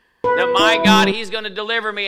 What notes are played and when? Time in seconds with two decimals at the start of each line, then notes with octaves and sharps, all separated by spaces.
0.24 B4
0.59 E4
0.85 G3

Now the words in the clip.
that my God, He's going to deliver me.